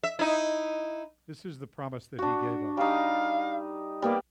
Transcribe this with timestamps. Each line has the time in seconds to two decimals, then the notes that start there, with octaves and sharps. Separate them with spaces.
0.04 E5
0.19 D#4 E4
2.19 D4 F#4
2.77 G3 D#4 F5
4.02 G3 A#3 B3 D5